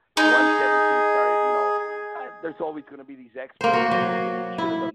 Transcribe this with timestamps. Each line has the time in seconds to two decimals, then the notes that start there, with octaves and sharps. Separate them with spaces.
0.17 D#4 G#4
3.61 A#3 C5
3.73 F#4
3.91 F#3
4.58 E4